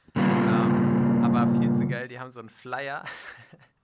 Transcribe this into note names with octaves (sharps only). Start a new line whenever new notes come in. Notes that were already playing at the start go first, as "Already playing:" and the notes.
A#2 C#3 G3 A#3 B3 F4